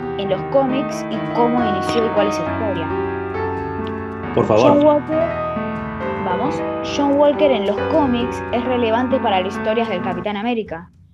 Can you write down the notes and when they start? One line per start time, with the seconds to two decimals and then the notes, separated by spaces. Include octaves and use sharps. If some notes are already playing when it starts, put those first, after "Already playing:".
Already playing: E2 C3 G4
0.24 D#3
0.68 A3 D#4
0.91 E4
1.12 D#3 E4
1.30 E4
1.35 D#4
1.57 F#2 F#4
1.87 D#4
2.01 F#3
2.17 D#4
2.46 F#2 E4
2.90 F#3 G4
3.34 F#2 A4
3.78 A3
4.23 E2
4.67 B2
5.12 E2 D#5
5.21 E5
5.30 D#5
5.56 A3
6.00 G2 C5
6.30 B4
6.45 E3
6.59 D#5
6.89 G2
7.33 G3
7.77 F#2 B4
8.21 F#3
8.66 F#2
9.11 A3
9.54 A3
9.98 B2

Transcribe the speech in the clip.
en los cómics y cómo inició y cuál es su historia. Por favor. John Walker, vamos, John Walker en los cómics es relevante para las historias del Capitán América,